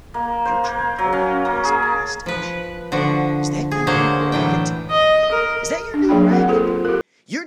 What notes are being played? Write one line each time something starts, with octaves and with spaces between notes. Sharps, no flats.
A#3
C5
A#3
F#3
C#4
A#3
G#4
A5
F3 B4
D3 F3 F#4
G#4
D3 A#3 F#4 C5 C#5
A2 E3 F#3 D4 G5
D#5
A#4
D4
F#3 A#3 G#4 D5 G5 B5
C4 F#4 A#4 F#5
F4 G#4 A4 C5
F4
G4 A#4